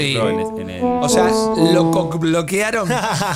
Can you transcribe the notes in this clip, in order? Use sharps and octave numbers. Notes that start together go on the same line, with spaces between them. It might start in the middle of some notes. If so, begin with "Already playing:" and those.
A3
B3
A3
E3